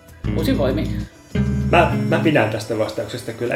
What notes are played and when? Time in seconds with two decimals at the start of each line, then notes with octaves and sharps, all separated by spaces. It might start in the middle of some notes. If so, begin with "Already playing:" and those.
0.24 A#1 G#2
1.35 D2 C3 G3 G#3
1.88 A#2 C#3 G#3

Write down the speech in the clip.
uusi voimin. Mä, mä pidän tästä vastauksesta kyllä.